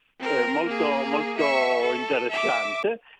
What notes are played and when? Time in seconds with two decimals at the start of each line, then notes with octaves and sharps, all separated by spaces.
0.20 C4 A#4
0.66 A#3 G#4
1.38 E5 C#6
1.82 A4
2.31 E5 D6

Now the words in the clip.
eh, molto, molto interessante,